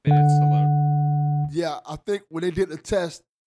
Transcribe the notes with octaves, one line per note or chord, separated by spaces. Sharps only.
D3 F#5